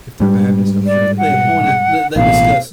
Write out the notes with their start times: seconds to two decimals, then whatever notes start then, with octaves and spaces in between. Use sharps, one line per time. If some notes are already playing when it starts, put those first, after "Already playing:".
0.20 G#2 G3
0.86 D5
1.18 F#5
2.16 A1 B2 F5